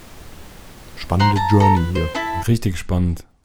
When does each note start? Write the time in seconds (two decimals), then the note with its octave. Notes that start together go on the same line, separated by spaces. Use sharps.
1.19 C5 F#5 A#5 C6
1.36 A5 A#5
1.60 A4 A#5
1.76 B4
1.95 C5
2.14 E4 A4 E5 A5